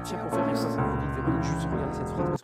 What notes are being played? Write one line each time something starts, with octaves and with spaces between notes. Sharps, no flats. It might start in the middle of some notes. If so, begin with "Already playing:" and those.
Already playing: A#1
A#2 A3 C#4
C#2
C#3 E3
E1
D3 F3